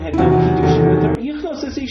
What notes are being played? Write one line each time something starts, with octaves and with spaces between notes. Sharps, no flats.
E4
E2 C3 D#3 F#3 F#4
E2 C3 D#3 F#3 A4